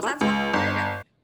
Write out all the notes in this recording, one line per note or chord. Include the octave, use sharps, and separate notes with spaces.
C#2
G1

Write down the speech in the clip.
Pesan sponsor boleh nggak?